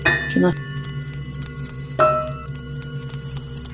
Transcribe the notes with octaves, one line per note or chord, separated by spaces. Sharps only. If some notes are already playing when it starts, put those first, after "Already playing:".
A6 A#6 D#7
D#5 E6